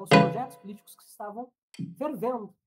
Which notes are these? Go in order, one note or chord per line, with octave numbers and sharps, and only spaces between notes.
C#3 B4